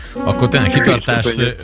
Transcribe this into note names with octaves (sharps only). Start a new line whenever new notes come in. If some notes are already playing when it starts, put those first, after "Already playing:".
B3 C#4
F#3
B3 C4
A#2